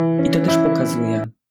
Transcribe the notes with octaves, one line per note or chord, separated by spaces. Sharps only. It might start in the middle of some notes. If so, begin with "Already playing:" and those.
Already playing: E3
C#4
E4